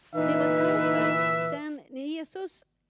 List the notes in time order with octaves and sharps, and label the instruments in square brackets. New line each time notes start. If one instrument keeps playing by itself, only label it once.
[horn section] A#2 D3 E3 [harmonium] D#4 [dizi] B4 [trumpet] E5